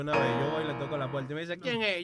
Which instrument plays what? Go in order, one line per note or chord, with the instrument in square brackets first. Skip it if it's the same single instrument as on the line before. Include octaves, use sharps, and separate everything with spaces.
[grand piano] A#1 E3 A#4 C#5 D#7